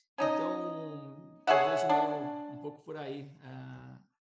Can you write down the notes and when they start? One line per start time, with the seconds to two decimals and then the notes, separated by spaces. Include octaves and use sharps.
0.18 C#4 D#4 D#5
1.47 G#4 C#5 E5 F#5
1.89 D4